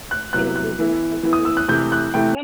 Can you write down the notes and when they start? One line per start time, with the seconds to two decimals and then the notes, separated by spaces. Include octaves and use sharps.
0.11 F#6
0.33 C3 F#3 B3 E4 F#6
0.56 F#6
0.79 E3 B3 E4
1.23 E3 B3 E4
1.33 D#6
1.45 E6
1.57 F#6
1.68 C3 E3 A3 E4 G6
1.92 F#6
2.14 C3 E3 A3 E4 G5